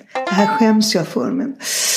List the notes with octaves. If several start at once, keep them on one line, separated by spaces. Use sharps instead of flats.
C4
F4
A4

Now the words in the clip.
det här skäms jag för men